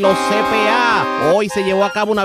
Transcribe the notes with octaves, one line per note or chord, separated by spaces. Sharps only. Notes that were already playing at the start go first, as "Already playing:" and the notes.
C4 C#4 D#4 G4 C5 C#6
C#5
C5 G#5 A#5
F6